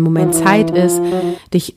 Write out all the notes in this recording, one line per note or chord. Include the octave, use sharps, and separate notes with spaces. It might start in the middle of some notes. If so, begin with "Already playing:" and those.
F#3
F3
E3
F3
F#3
F3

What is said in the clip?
Moment Zeit ist, dich